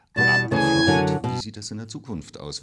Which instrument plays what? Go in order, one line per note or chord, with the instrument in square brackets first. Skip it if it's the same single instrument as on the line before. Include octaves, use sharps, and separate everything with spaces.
[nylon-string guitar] E2 B2 G3 B3 [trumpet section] A5
[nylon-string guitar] D2 C#3 E3 [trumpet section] G#5
[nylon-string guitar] F#2 D3 F#3
B2